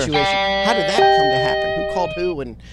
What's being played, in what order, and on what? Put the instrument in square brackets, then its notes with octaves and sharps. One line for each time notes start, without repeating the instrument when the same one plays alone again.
[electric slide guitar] D5 G5
[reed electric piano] G4 G5 [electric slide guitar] D#5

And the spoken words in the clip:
situation. How did that come to happen? Who called who and,